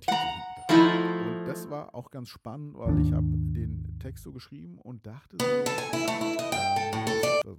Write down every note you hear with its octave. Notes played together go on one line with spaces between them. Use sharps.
F#5 A#5
F3 A3 D#4 E4
G#1 D#2 D#3 D4
B3
A4
G#5
E4
A3
E4
D#5
G5
A4
A2
A4
D5